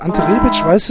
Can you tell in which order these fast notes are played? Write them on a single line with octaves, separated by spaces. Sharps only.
G#3 D#3 E4